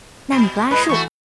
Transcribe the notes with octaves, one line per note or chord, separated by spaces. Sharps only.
B2
A2 G#3 B4
E3 A3 F#4 C#6